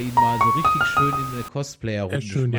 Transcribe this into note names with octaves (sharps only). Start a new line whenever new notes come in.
A#5
C#6
D#6
F6
D#6
D#6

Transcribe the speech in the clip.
ihn mal so richtig schön in eine Cosplayer-Runde schön, ja.